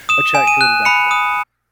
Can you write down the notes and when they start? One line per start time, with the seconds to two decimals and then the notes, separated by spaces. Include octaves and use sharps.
0.09 D#6 E7
0.35 G#5
0.47 D#7
0.61 F#6
0.85 B5 C#7
1.11 D#6